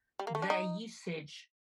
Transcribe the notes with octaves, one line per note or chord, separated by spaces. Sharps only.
G3
A#3
A3
D4
D#4